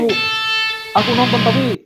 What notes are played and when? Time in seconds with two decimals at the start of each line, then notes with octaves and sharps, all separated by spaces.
0.10 A4
0.98 B1 G#3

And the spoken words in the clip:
sih. aku nonton tapi